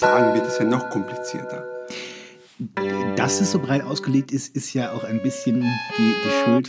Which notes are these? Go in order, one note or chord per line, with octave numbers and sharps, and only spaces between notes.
F#4 B4 D#5 A5 F6 F#6
G2 G3
C#5
G#5 A5
G#4
C#4